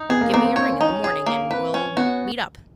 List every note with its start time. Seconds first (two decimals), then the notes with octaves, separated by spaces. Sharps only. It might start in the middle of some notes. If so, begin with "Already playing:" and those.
Already playing: D#4
0.09 B3 G#4
0.21 A#3
0.30 C4
0.33 A#3 B3
0.44 C4
0.56 C4 C#5
0.72 C#4
0.81 D#4
0.88 C#4
1.04 C#4 G#4
1.26 A#3
1.50 C4 B4
1.74 C#4
1.97 B3 F#4